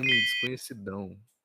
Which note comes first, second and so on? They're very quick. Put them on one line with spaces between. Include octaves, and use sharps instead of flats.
D#7 C7 G7 B6